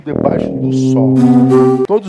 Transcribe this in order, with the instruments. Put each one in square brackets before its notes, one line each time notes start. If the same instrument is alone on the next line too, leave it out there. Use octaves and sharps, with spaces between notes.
[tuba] D#1
C3
[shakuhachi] B3
G4